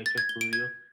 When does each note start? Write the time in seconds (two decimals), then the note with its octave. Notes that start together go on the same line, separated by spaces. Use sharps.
0.06 A6
0.18 G#6
0.29 G7
0.41 D7
0.53 G#6